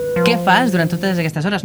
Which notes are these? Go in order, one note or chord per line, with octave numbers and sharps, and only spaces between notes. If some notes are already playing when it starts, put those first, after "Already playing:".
Already playing: B4
F3